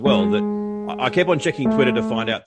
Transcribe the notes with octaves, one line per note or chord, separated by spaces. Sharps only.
G#3
A3